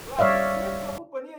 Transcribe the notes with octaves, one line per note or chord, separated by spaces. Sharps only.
G3 C#5 D5 E5 F5